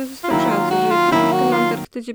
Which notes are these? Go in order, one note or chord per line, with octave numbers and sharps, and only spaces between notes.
F4
D#3 F#3 A#3 E4
F4
F#4
F4
D#3 F#3 A#3 E4
F#4
F4